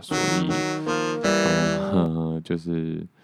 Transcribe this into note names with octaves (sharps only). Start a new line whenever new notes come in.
D#3 F#3
D#3 F#3
F3 A#3
E3 G3
G3